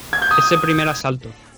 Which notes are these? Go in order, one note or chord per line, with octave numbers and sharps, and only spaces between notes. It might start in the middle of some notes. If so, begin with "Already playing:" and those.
G#6
G6
D#6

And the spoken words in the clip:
ese primer asalto.